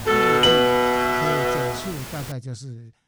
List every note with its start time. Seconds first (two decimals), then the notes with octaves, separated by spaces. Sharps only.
0.06 B2 A4
0.43 B3 E5 F#7